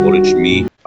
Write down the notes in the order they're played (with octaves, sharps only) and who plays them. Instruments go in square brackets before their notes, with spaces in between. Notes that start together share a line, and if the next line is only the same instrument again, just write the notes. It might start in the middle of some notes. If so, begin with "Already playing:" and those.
Already playing: [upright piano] G2 D#3 G3 F#4
A#2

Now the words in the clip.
voličmi voličmi